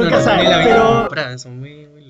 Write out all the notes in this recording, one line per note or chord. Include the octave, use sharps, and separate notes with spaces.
A2 C#5 D#5
C4 E5
F5
F#5
G#3 F5 G5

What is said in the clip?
nunca no sabe, tiene la vida pero- comprada, son muy, muy locos.